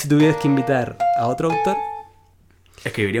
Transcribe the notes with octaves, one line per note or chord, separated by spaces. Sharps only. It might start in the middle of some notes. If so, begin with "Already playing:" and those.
A#3 D4
F5
A4 G#5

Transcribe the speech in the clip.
si tuvieras que invitar a otro autor, escribiría